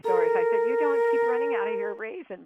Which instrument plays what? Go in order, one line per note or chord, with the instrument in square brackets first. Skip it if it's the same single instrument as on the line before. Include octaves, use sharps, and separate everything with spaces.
[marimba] A4 A#5 [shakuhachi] A#4